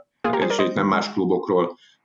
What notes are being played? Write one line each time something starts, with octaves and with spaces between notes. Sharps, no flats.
A#3 F4 G#4
G4 A#4
G3 G#4 C5
A#4 D5
G3 C5 D#5
D#3
G#3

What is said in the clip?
és itt nem más klubokról